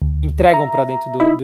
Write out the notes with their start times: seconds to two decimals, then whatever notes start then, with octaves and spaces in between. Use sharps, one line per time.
0.02 D2
0.50 E5 A#5
1.20 D#4 E4 D#5 E5 B5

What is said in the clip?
entregam para dentro do, do